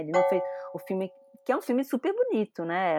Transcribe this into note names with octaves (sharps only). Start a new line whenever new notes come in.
C#5 F#5 G5 A5 D6